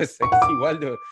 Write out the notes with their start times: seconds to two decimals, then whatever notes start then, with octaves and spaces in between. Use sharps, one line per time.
0.22 C#6
0.32 F#5
0.42 D6